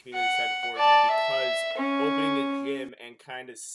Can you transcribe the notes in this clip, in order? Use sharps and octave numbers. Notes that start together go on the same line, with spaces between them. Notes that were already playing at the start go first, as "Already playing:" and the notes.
F#5
D5 A5
E5
C#4